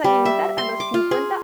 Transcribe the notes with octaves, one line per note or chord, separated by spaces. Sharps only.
G3
E5
C6
D6
F4
G#4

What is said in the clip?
a limitar a los 50